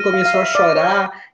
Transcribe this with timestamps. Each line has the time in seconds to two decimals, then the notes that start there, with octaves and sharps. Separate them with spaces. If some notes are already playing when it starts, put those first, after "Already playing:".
Already playing: F6 A#6 D#7
0.14 F5
0.25 F5
0.34 E5
0.55 D5
0.76 C#5